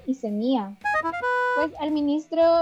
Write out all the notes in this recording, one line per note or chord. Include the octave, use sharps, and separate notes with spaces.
G#5
D#5
E4
F5
B4